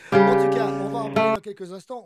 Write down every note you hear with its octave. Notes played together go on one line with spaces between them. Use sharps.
C#3 G3 G4
A3